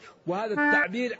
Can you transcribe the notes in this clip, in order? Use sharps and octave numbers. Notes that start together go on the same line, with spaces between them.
D4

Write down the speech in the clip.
وهذا التعبير